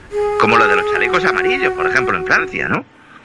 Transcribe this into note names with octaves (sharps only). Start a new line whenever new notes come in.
G#4
F#4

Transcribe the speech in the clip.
como lo de los chalecos amarillos, por ejemplo, en Francia, ¿no?